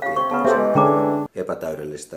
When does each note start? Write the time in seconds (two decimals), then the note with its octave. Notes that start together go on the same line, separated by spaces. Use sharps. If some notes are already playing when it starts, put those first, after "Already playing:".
0.02 C#3 G4 F5
0.16 C3 C#6
0.31 C#3 B3 B4 A5
0.45 B3 G4 A4 C5 E5 C6
0.57 E3 G#3
0.75 D3 G#3 C#4 D4 G5 A#5 D6